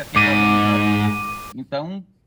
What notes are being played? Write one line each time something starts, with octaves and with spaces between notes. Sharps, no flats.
G#2 D6 D#7